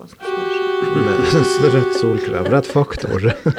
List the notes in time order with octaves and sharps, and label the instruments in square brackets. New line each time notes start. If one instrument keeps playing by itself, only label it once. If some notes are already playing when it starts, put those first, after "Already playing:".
[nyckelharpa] F#4 G4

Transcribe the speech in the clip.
man skal smøre seg. Med rett solkrem, rett faktor.